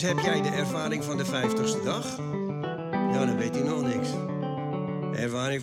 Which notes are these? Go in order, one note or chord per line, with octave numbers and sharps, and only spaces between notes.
D3
A4
G3 A3 G4
D3
F#3
C4
A3
D3
F#3
C4
A3 C4 A4
D3
G3
D3
C4
D3
G3
D3
E3 F#4
E3
G3 B3 G4
B3
E3
E3
B3
B3
C4
D3
F#3
D3
C4
D3
F#3
D3
F#3